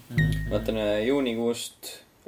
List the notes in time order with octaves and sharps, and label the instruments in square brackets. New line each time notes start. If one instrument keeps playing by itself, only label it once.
[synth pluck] G#1 A#6